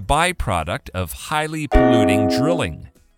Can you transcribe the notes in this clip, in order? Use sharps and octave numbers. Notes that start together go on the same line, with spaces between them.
C4 E4 G#4 D#5 F#5